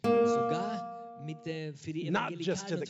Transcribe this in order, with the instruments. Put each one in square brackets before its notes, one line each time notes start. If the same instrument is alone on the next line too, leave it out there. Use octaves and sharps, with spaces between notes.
[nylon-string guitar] A#3